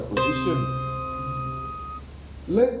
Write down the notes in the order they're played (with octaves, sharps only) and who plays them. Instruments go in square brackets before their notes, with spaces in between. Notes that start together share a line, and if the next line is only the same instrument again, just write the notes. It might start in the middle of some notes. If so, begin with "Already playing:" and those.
[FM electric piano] C3 [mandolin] C5 [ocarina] D#6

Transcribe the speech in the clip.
position. Let